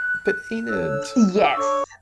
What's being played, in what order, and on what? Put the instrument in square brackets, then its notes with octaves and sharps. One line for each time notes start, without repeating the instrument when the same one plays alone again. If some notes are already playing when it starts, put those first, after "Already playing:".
Already playing: [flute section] F#6
D4 A4 C#5 E6
D6
D4 A4 C#5 C#6